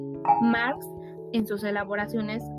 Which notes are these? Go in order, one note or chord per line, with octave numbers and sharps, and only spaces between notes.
G#5 A#5